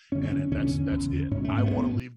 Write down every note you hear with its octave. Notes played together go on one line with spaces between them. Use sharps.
F#2 D3 C#4
C#4
E2 D3 C#4
E2 D3
G#2 C#4
A3
B3
A3
G#2 B3